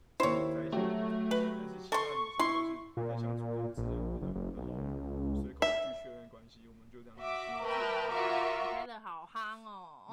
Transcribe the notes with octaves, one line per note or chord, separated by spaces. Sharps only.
D#2 E4 C5 C#5
F#3 A3 F#4 G4
B4
A4 C6 C#6
E4 C6
A#2
A#1
F#1
F#1
B1
C#2
E5
F#4 E5 D6
A#4 B4 E5 G5 A5
F4 F#4 A#4 E5 C#6 D6